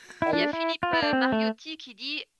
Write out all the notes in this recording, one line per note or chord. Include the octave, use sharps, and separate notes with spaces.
E4
D4
E4
F4
E4
D4
C4
A3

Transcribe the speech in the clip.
il y a Allô Philippe euh, Mariotti qui dit